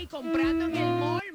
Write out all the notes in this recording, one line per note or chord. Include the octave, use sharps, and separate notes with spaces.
E4
A#2 D#4 F4